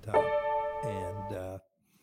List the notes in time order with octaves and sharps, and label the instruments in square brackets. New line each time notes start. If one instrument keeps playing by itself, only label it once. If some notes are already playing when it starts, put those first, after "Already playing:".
[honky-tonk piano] A4 D5